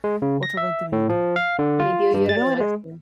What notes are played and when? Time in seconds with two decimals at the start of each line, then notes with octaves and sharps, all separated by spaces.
0.04 G#3
0.22 C#3
0.43 A#6
0.57 E5
0.92 A2
1.09 F3
1.36 F5
1.59 D3
1.80 F4
2.14 G2
2.29 A6
2.60 G#3